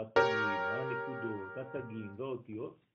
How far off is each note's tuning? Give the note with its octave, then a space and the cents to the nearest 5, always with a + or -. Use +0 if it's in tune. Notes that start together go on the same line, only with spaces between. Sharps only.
G4 +0 A#4 +0 C#5 +0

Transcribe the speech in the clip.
התגים, הנקודות, התגים והאותיות,